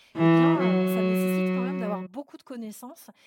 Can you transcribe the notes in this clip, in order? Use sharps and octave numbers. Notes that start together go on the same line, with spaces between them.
E3
F#3